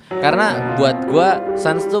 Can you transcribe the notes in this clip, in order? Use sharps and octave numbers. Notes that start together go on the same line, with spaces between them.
F#3
A#3
B2
F4
C4
G3
F4
G3
G3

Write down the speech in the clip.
Karena buat gue Suns tuh